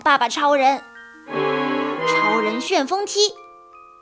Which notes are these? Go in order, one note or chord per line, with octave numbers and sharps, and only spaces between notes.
D3 C4 G4 C#5 G#5 B5
E3 D#4 B4 C6